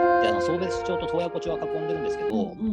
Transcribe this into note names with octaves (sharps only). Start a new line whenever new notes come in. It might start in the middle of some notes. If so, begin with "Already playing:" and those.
Already playing: F4 C5
A#4
G#4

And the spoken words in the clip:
ってあの送別町と洞爺湖町は囲んでるんですけど、